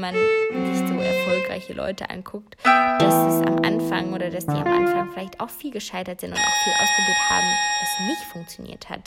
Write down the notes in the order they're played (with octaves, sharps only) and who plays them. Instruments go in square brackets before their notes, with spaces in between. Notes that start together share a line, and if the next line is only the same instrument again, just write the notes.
[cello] A4
F#3 C4
C5
[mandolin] B3 E5 G5
[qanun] E3 A3
[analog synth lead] D3
F4
[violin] G#5 A#6